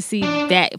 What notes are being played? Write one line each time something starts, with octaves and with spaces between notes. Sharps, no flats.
D4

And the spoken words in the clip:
see that